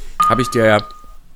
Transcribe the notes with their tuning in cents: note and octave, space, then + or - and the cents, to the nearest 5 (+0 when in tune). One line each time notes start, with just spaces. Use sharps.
D#6 -25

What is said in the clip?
habe ich dir ja,